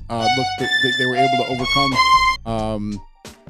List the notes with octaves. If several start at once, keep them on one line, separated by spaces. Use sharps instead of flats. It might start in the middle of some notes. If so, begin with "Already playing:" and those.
F#5
A6
F5
C#6
C6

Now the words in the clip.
Uh, looked they, they were able to overcome um,